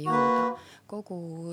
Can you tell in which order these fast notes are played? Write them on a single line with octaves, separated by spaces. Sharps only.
F#4 A#3 B4